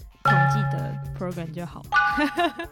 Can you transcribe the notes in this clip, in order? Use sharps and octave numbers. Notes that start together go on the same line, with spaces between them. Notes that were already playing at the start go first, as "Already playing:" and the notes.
C#3 G#5 A6
G#5 D6 F#6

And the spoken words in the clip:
统计的 program 就好，